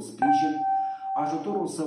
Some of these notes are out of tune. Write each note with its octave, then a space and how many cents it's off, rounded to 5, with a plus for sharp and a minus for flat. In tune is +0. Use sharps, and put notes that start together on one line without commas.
G5 -20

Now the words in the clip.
sprijin, ajutorul său